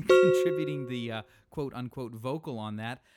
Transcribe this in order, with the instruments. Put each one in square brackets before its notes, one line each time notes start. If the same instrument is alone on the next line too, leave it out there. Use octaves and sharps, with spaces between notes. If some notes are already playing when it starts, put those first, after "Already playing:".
[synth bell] F#4 C5 C#6 F6